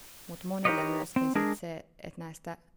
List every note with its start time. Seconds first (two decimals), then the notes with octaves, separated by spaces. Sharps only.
0.65 D#4 G4 A#4 B4 C#5 D#5
1.16 C4
1.35 G#3 D4 G#4 A#4